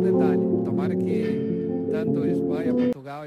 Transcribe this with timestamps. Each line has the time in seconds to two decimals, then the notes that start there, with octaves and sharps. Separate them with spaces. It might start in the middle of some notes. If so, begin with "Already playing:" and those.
Already playing: A#2 F#3 A3
0.14 C4
0.33 A3
0.52 A#2
0.72 F#3
0.91 C4
1.10 A3
1.30 C#3
1.49 F3
1.69 C4
1.88 A3
2.07 C#3
2.27 F3
2.46 C4
2.66 B3